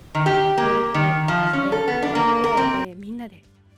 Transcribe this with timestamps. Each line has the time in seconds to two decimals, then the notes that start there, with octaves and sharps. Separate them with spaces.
0.15 D#3
0.26 G4
0.58 A#3
0.94 D#3
1.28 F3
1.53 C#4
1.72 A4
1.88 B3
2.03 D4
2.15 A#3
2.44 A#4
2.57 C4